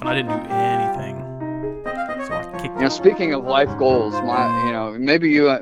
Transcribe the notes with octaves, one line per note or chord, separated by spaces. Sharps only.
D#4 F4
C4 D#4
G3 G4
F4
C3
C3
D#4
G#4
C4 D#5
F5
C4 D#5
C#5
F3 D#5
F3 C#5
F3 A#4
D#4
C#4 F4
D#4
G3 C#4
G3 C4
G#2 C#4
G#2 C#4
F4 C5
C#5
A#2 C5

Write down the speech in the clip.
and I didn't do anything. So I kicked You know, it. speaking of life goals, my you know maybe you uh,